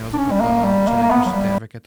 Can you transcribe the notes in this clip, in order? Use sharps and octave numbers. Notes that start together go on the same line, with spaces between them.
D4
C#4
G3
A#3
G3
A#3
A#3
B3
F#3
G3